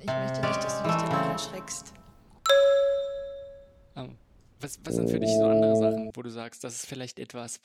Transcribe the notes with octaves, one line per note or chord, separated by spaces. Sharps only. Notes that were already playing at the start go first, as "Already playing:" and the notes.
C3
G#3 C#4 G4 D5
E3 A3
C#3 C4
C#5 E6
A#1
A2 E5